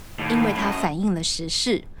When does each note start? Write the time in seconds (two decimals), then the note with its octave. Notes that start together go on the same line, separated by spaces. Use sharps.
0.19 D#2 A2
0.56 F#2
0.71 D#5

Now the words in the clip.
因为它反映了时事，